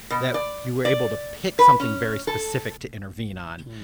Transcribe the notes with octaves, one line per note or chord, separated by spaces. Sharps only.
B2
D5
D5
B4
C#4
A4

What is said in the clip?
that you were able to pick something very specific to intervene on